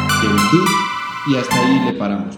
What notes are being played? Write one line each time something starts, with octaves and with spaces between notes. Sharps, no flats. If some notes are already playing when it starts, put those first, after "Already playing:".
Already playing: F#2 D3 G3 B3 C6 E6
D6 F#6
C6 E6
B5 D6
C3 F#3 A3 C4 A5 C6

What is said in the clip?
del dude y hasta ahí le paramos.